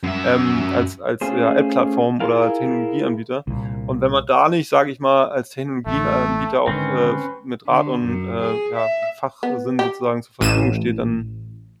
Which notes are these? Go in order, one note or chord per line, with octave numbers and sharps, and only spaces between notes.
F#2 E5
A3 C#4 F4 G#4 C5
E4 F4 G#4 A#4 F5
C2 A#2
A1 A3
G#2 D3 D#3 C4 C#4 B4
D3
F#2
G#4
E5
B3
G4
A1 D#7 E7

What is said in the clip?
ähm, als, als ja, Ad-Plattform oder Technologieanbieter. Und wenn man da nicht, sage ich mal, als Technologieanbieter auch äh, mit Rat und äh, ja, Fachsinn sozusagen zur Verfügung steht, dann